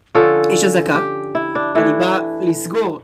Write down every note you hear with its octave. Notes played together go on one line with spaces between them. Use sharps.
D3 F3 C#4 A4
G4
E4
D4
E3 A3 D4 E4